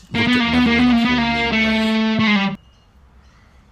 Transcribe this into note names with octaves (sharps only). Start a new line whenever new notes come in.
A#3
B3
A#3
B3
A#3
B3
A#3
B3
A#3
A3
A3
G#3
G3